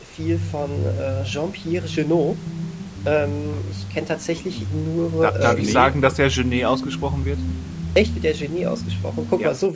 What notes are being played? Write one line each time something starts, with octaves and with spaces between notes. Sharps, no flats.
G2
E3
E3
G2
C4
G2
G3
G3
G3
G2
E3
G3
E3
G3
E3
G3
G3
G2
G2
G3
G2
G2
G3
G3
C#4
C#4
C#4
G2
G2
G2
G2
G2
C4
C4
E2
E3
E2
E2
C4
C4
C4
E3
E2
E2
C4
G3
E3
E2
A#3
F3
F3
F3
A#3
G2
G2
A#3
A#3
C#4